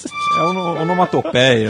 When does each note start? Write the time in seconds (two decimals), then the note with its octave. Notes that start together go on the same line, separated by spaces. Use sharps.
0.13 D6
0.74 A4